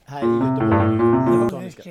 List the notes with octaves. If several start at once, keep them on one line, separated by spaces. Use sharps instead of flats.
A#2
C3
A2
G2
A2
A#2
C3
A#2